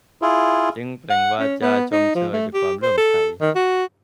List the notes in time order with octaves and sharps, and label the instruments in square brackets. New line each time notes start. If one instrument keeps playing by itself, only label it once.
[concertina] E4 F4 G#4
[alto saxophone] F#5
C#4
B3
D#4
F3
A3
G4
C5
A4
D#3
F#4